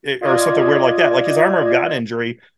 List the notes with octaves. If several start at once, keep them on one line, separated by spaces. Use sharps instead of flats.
F4 D5 D#5 G#6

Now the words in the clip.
or something weird like that. Like his armor of God injury